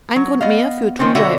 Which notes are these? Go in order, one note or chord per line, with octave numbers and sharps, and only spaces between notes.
F#3
B3 D#5 F5
D#3 F3 C4 C#4
B2 D3 F#4 C#5 E5